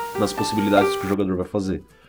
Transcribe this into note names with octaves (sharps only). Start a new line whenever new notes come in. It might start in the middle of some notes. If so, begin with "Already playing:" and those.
Already playing: A#4 A#5
G4
D4 A5
A#4
F5
G4 G5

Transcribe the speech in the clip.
nas possibilidades que o jogador vai fazer.